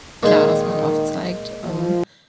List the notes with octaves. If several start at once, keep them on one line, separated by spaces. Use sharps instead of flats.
A#2 D#3 G#3 D#4 G#4
F3